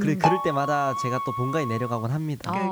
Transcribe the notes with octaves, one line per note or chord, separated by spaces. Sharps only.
D5 G#5 A5 C#6